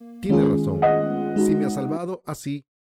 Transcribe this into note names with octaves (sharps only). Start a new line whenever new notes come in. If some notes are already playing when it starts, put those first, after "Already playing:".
Already playing: A#3
D#3 G#3 C#4 F4 G#4
D#5 F#5
G#3 D#4 F#4